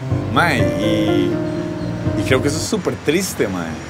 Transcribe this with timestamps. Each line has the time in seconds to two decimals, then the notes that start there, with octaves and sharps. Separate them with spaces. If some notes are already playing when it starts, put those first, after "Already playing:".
Already playing: C3
0.11 G1
0.34 D#3
0.59 G1 D5
0.83 D#3 C5
1.08 A#2 F4
1.31 F3 D#4
1.57 F3
1.81 A#1
2.05 G1 D#4
2.30 G1